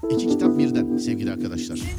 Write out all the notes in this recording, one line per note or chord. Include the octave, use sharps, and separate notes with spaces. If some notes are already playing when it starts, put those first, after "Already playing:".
E4 A4
B3 E4
D4 G4
B3 E4